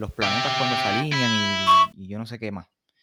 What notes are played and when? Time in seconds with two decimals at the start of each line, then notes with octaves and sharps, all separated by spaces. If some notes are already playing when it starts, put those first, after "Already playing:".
0.22 G4 E5
1.12 E4
1.67 C#6